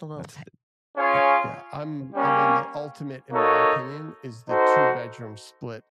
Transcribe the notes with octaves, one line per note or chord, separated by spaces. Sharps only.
C#4 F4 G#4 C#5 F5
G3 A#3 C#4
A#3 D#4 F#4 A4 C#5
D#4 F#4 A4 C5